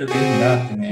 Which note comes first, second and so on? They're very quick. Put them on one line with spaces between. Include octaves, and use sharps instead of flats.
F#4 G#4 C4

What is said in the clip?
yo le dije, mira, tenés...